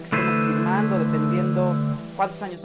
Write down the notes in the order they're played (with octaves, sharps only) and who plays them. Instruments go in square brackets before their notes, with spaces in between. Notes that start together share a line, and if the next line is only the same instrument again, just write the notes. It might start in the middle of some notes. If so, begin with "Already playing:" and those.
[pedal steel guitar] D3 A3 E4 B4 C5